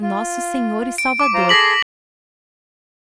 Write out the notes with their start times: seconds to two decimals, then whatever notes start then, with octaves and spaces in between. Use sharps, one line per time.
0.01 F4
0.98 D7
1.20 D6
1.34 F4 C5 A#5
1.49 G#4 A4 C6 A#6 B6 F#7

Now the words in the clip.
nosso Senhor e Salvador.